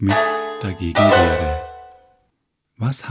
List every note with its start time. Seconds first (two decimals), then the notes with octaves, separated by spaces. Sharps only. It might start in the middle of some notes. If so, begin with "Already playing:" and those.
0.09 D3 A3 G#4
0.95 F#4 G4 D#5 E5
1.09 A4 B4 C5 F#5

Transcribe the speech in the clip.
mich dagegen wehre? Was